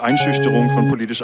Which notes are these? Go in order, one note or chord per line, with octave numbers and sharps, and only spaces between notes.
F#5
C#3 G#5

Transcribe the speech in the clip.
Einschüchterung von politisch